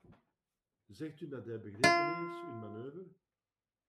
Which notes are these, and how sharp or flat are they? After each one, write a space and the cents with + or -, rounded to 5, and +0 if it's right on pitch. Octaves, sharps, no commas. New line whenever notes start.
F4 -25